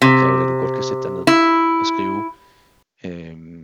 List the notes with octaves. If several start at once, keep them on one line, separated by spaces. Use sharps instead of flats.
C3
E4